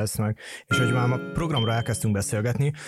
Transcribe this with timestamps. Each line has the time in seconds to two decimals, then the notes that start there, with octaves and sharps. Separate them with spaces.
0.71 C#3 E3 F#3 C#4 D#5 F6 C7 G7
1.56 G7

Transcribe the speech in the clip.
ezt meg. És hogy már a programra elkezdtünk beszélgetni,